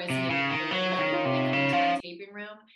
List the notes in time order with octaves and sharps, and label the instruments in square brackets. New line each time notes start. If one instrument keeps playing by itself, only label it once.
[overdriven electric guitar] C3
C#3
D#3
[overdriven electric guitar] F#3 [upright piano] C#5
[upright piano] C#5
[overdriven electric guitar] D#3
[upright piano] F4
[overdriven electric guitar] C3
[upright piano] D#4
[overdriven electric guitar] C#3 [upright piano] C#4
[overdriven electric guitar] F3 [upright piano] C#4